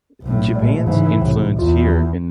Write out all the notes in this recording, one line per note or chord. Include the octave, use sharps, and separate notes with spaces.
B1 A2
A#1 G3
G#2 C#3 E3
C2 A2
E2 F4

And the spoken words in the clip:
Japan's influence here in